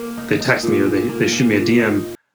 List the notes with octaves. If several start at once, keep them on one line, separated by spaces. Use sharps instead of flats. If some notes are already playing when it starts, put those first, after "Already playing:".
Already playing: A#3
D#4
D#4
A#2
A#2
A#3
A#2
A#2
D#4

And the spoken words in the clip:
they text me or they, they shoot me a DM.